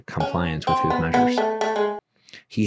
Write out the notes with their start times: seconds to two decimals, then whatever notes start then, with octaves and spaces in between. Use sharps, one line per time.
0.20 C#4
0.67 C4
0.90 B3
1.14 B3
1.38 A3
1.61 A3
1.76 G#3